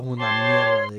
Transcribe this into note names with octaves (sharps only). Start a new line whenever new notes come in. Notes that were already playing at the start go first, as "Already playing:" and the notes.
G4 C5 C#5 A5 C6